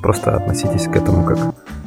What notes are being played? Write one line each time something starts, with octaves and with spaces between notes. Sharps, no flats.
F4 F5
D4
E3 D5
D4
E3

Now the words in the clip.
Просто относитесь к этому как